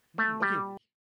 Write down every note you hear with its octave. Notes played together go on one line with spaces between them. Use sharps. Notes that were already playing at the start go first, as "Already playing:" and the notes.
A3
G3